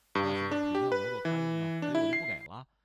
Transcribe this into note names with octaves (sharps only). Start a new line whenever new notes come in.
G2
D4
G4
B4
E3
D4
E4
C7